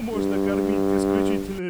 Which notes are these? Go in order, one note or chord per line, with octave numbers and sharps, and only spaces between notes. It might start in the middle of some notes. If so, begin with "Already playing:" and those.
G2